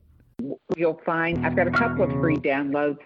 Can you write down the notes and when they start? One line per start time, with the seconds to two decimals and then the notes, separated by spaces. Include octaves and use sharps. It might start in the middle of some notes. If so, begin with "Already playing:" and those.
1.33 E2 B2
1.74 F#4 E5 F6
1.97 C#3